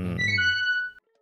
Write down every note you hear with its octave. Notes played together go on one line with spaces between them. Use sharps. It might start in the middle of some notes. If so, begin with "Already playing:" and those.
B6
C#7
F#6